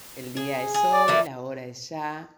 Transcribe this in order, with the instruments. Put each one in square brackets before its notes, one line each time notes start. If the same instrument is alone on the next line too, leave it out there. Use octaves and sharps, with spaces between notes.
[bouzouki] G#4
G#4
[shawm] D5
[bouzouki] E3 A3 A#3